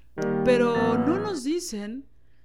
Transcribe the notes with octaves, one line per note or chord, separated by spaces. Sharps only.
D#3 G3 A#3
A1 F#3 B3 A6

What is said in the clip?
pero no nos dicen